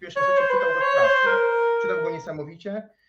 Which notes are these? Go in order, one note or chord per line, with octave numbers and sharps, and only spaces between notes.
C#5
C5
B4
C5
C#5
C#5
C5
A#4